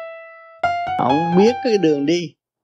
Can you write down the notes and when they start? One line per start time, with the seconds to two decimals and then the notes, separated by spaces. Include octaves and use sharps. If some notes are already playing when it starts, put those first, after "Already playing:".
Already playing: E5
0.63 F5
0.87 F#5
1.09 G#5
1.32 G5
1.39 G#5
1.47 G5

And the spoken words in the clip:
Ông biết cái đường đi,